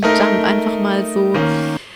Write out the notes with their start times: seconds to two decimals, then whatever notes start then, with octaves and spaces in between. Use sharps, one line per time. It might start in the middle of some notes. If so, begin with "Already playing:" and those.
0.03 A3 D#4 A#4
1.34 D#3 A#3 C#4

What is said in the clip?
ich jump einfach mal so